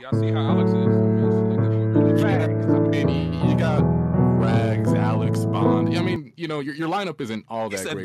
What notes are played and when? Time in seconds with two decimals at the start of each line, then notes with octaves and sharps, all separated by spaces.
0.12 A2
0.48 F#3 A3
0.86 A2
1.22 F#3 A3
1.58 A2
1.95 E3 A3 D4
2.31 A2
2.67 E3 A3 D4
3.04 E2
3.41 B2 F#3
3.78 E2
4.14 B2 F#3
4.51 A2
4.87 E3 B3
5.24 A2
5.61 E3 B3